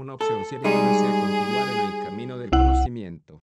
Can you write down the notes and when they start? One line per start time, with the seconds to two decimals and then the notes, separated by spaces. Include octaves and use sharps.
0.21 A4
0.64 G3 G#3 D#4 G#4
2.52 C2 E4 F#5